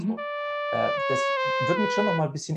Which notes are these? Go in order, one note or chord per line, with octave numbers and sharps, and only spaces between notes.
D5
C#5
C5
B4